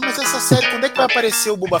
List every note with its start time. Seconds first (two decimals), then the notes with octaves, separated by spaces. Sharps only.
0.02 G3 D#4 D5
0.22 E3 G#3 B4
0.61 B3 A#4 C#5 D#5 G5 G#5
0.96 B1 E3 A5
1.09 G#4 A4 D5 E5 G#5 A5
1.32 A#3 A5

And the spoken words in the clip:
mas essa série, quando é que vai aparecer o Boba